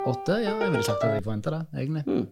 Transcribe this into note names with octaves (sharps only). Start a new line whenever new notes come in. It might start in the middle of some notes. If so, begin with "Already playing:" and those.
Already playing: G4
A4
A#4
A#4
D5
C#3 E5